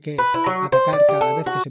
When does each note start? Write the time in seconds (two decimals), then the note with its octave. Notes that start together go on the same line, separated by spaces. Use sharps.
0.18 B4
0.34 E4
0.46 F#3
0.72 C5
0.93 D5
1.08 G4
1.21 A4
1.46 F#4